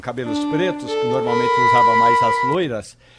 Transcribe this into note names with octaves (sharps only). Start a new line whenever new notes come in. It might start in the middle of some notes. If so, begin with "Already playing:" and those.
D4
A4
A#4 B5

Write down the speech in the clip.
cabelos pretos, que normalmente usava mais as loiras,